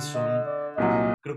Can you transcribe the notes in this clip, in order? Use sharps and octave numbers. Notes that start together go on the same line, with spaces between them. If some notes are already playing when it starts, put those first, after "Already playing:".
Already playing: D3
D#5
D5
C2 A#2 F#3 D#5